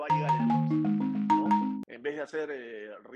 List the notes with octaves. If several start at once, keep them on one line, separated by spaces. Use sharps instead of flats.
D#3 A#5
D#3 A#5
A#3
D#3 G#5
D#4
G#3
C4
G#3
D#4 A#5
G#3 A#5
C4